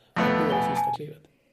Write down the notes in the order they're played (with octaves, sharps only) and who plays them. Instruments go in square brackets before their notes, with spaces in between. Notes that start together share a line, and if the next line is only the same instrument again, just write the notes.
[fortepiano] F2 A3 B3
[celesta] F#5 G#5 G7
G#5 A5